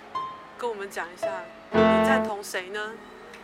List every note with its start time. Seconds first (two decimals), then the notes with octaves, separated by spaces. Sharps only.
0.15 C6
1.23 E5
1.74 F2 A3 A#3 A4